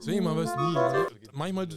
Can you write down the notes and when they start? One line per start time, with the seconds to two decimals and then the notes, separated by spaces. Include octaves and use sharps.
0.01 A3
0.45 F4
0.58 F4 C#6 D#6
0.75 E4 F4 B4 C#5
0.93 G4 C5 D5 C6